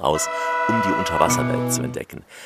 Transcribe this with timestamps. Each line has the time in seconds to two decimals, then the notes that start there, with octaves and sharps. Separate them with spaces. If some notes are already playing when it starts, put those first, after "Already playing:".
0.14 D4 B4 E5
1.27 B2 E3 D6 C#7